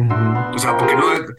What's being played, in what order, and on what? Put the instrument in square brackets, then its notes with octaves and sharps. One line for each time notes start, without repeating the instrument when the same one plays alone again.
[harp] D4 [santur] F#4 E5 C6
[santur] B3
F3 A#4 G5
[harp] F4 G4 G#4 [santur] A#4 F5
[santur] A#4